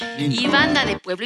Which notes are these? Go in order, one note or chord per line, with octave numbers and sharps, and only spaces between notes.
A#3 A6
F#3 G#3 D4 D#4
A1 D2 G3 C4 A6
D#2 D4 G4